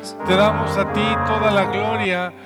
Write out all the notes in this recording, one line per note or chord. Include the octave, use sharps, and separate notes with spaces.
F2 D#3 G#3 A#4
A#4
F2 C#3 A#3 G#4
G#2 G#3 A#4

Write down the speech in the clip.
Te damos a ti toda la gloria